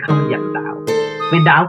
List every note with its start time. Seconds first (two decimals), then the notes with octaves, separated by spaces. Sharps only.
0.08 D#3 G#3 G#4
0.87 A4 C5
1.20 D#6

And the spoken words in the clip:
không dành đạo. Vì đạo